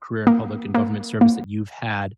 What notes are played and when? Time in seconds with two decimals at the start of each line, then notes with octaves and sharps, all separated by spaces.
0.27 A#3
0.74 A#3
1.21 A#3